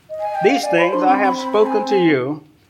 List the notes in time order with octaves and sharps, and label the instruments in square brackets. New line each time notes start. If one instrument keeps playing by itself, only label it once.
[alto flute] D#5
[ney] G#5
[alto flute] D#5
[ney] G5
[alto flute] D#5 [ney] F5
[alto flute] D5 [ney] G#5
[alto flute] C5 [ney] B5
[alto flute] D4 [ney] C6
[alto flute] C4 [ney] B5
[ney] B5
B5
B5
G#5
G#5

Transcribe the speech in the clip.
These things I have spoken to you,